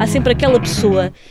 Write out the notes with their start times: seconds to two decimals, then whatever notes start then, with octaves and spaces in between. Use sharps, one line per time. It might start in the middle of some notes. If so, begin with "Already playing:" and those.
Already playing: E3
0.17 C#2 B2
0.47 C#2 B2 D#3
0.62 E3
0.77 F#2 C#3 G#3
0.92 F#3